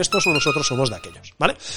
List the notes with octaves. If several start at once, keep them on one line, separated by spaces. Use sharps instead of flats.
E6
D#7
F6
D#6